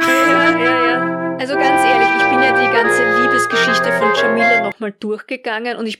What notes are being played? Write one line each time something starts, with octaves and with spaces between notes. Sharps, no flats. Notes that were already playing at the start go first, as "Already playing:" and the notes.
Already playing: E4
A#2 F3
C3 F3
C3 F3 E4 G4
A#2 F3
A#4
A#2 F3 F4 G#4
C3 F3 G4 A#4
G#4 C5
A#4 C#5
G#4 C5
C3 F3 A#4 C#5
C#5 F5